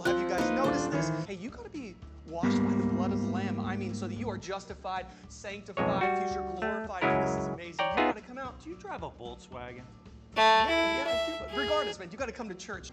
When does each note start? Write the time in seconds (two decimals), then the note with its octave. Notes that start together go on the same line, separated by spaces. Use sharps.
0.05 F3 C4 F#6
0.38 A#3 D#4 B4 C5 F5
0.64 D#1 D4 F4 C5
0.92 D#3 E3
2.43 G#2 G3 A#3 B3
5.77 B1 F2 G#3 C#5
6.01 G3 F#4
6.62 A3
7.01 F#2 C#3 F#3 G#3 E4 A#4
7.79 C#5 D5 G5 A#5
7.97 B3 D#4 F4 G#4 E5
10.37 A3
10.69 E4
11.07 E5
11.50 G#4